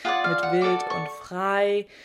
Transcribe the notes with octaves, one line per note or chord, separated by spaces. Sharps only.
F4 G#4 B4 D5 F#5
F5
F#5
F#4 A4 D5 D6
C#6